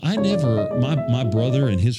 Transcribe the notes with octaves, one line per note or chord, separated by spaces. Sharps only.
F#2 C#3 E3 C#5
D5
D5
D#5
E2 B2 G#3 D5
E5
G#2 F3 G#3 E5
D#5
D5
C5